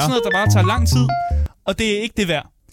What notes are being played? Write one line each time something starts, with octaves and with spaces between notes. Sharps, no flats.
A#4
A6
G#2
C#6
E2
C3
F5
D2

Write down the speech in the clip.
sådan noget, der bare tager lang tid, og det er ikke det værd.